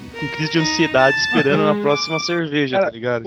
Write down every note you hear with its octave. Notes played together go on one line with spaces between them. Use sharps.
A#4
D#4
A5
G#3
D6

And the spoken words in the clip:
com crise de ansiedade esperando a próxima cerveja, Cara, tá ligado?